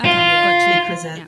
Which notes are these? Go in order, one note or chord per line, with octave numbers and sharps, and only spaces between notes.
F4